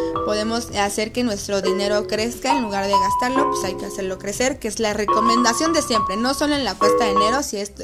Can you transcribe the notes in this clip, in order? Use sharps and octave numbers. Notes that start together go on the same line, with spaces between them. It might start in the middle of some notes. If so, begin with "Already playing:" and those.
Already playing: E4 G4 B4
D6
F#4 A4 C#5
A#5
B5
C#4 F4 G#4 C5 C6
F4 A4 C5 C#6
C6
C#6
D6
D6
C#6
D#4 G#4 B4 C#6
C#6